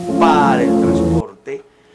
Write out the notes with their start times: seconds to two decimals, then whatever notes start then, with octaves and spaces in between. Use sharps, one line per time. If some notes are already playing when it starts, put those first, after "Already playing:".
Already playing: F3
0.08 A3 C#4 F4
0.33 F3
0.59 A3 C#4 F4
0.83 E2